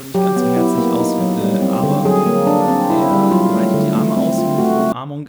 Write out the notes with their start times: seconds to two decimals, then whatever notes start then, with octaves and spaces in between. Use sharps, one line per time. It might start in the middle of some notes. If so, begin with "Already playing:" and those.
0.14 F#3 G4
0.36 B3
0.56 E4
0.78 A#3
0.99 D#4
1.20 F#3
1.41 G3
1.62 C4
1.83 D3
2.05 F#3 G#4
2.26 A#3
2.47 D4
2.68 C4
2.90 E4
3.11 G3
3.31 F#3 F4
3.53 A3
3.74 D3
3.95 A3
4.17 C4
4.38 F4
4.58 A3 F#4